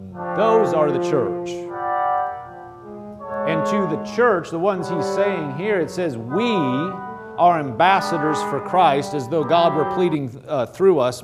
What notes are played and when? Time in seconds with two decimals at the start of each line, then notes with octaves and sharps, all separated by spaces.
0.12 F3 A3 D4 G4
1.66 E4 G4 A#4 D5 F#5
2.44 F3
2.82 G#3
3.21 G#3 F#4 A4 C#5
4.75 G3 E4 A4 C#5 F#5
5.52 F#3
6.29 G3 F#4 B4 D#5 F#5
7.06 A3
7.83 G3 G#3 B3 D4
8.22 G#3
8.61 G3
9.37 F#3 G3 C4 E4 G4 C5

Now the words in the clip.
Those are the church. And to the church, the ones he's saying here, it says, We are ambassadors for Christ, as though God were pleading uh, through us.